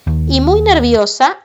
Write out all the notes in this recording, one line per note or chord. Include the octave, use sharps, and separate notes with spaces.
D#2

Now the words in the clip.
y muy nerviosa